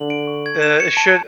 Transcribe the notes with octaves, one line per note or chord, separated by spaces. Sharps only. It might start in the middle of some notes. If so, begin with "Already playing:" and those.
Already playing: D3 F#7
D7
C#6
G#6
E7
C#7
A5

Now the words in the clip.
Uh, it should.